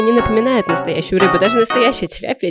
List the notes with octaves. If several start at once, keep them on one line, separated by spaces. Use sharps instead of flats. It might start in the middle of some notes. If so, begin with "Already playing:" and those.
Already playing: C#5
C3 F#3 C#4 F#4
C3 F#3 C#4 F#4
C3 F#3 C#4 F#4 D#5
E5
F#3 A3 D#4 F#4 D#5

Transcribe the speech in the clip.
не напоминает настоящую рыбу. Даже настоящая теляпия